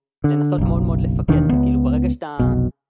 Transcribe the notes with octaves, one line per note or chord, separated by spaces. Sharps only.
D3
F#1 B1
E1 D#2 D#3 D4
C#2 B3
F1 B1 B2